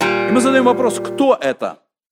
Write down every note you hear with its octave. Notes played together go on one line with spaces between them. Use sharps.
A#2 G3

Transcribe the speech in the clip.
И мы задаем вопрос, кто это?